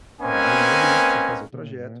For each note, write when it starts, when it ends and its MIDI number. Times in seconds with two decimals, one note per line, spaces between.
0.21 1.43 58
0.21 1.43 60
0.21 1.43 61
0.21 1.43 71
0.21 1.43 75
0.21 1.43 80